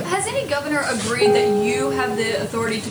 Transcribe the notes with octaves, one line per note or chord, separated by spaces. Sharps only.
G#4 G5